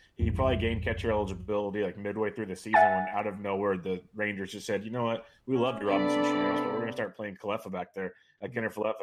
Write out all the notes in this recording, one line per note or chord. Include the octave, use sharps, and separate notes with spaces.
A1 E2 G2
E5 F#5 G#5 A6
C#4
C3 B3 D4 A4 D5 B5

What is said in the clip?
he probably gained catcher eligibility like midway through the season when out of nowhere the Rangers just said, you know what, we love you, Robinson Chirinos, but we're going to start playing Kalefa back there, like Kenneth Kalefa.